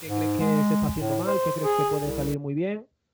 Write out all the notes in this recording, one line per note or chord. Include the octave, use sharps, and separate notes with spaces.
G#2
G#3
A2
C5
G#4
C2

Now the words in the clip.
¿Qué crees que se está haciendo mal? ¿Qué crees que puede salir muy bien?